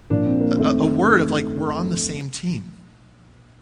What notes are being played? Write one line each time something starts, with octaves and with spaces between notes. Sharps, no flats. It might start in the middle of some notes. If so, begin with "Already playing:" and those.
A#2 F3 A#3 D4
C4
A#3
F2 D#3 A3 C4
G2 D#3 A3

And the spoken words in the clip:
a, a word of like, we're on the same team.